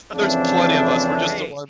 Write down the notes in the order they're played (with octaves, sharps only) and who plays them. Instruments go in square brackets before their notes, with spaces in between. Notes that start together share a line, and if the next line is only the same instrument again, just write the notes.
[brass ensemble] F2 C#3 E3 A3 C4 D4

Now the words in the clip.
there's plenty of us. We're just hey, the ones.